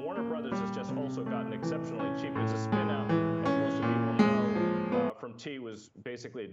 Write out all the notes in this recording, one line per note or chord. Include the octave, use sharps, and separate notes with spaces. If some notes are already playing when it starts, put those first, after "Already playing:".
Already playing: C#4
A#3
G3
C3
A3
E3
C#4
A2
G#3
E3
C#4
A#2
G#3
F3
B3